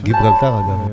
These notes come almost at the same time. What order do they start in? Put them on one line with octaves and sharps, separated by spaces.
C5 A5 B5 C#5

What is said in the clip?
גיברלטר, אגב, אם